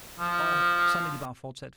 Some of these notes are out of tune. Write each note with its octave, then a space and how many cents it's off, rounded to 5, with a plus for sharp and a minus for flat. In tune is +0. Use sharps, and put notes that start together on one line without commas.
F3 -5